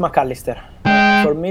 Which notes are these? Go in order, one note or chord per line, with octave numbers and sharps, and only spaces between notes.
G#3 G5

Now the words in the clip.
Mac Allister. Uh, for me,